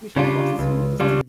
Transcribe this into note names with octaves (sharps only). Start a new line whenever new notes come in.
C#3 G3 D4 F4
C#2
C#3 G3 D4 F4